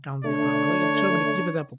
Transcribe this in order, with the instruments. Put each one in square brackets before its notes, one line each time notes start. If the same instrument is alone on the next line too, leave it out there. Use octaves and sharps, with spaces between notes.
[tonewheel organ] D3 A3 [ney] D4 [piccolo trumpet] C#5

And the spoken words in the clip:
κάνουν τέτοια πράγματα, γιατί ξέρουμε τι κρύβεται από